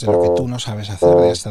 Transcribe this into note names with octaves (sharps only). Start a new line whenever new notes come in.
G#2
F2
F2